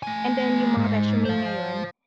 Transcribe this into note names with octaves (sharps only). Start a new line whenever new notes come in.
A3 G#5
G#2
C5 F5